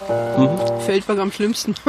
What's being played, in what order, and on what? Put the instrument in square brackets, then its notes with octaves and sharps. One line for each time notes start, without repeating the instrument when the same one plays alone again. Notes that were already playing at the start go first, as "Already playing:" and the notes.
Already playing: [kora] G3 D#5
A#2 F#5
F5
F#5
G3
A#2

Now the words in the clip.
Mhm. Feldberg am schlimmsten.